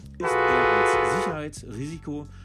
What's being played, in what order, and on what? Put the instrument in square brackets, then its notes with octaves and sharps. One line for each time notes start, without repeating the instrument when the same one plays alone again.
[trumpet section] F4 F#4 G#4 A4 B4